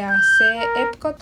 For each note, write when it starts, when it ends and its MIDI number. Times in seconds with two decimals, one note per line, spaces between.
0.10 0.50 91
0.58 0.90 70